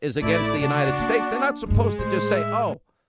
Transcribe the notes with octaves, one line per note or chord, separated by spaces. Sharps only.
A1 A3 E4 D5
C#3 D4 D#4 F#4
A#3
F#1 G2 G#3
A2 C5
E5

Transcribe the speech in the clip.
is against the United States, they're not supposed to just say, oh,